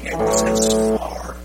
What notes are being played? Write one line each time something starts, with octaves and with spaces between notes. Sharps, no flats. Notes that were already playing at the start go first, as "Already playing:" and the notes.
E3
A2
F#3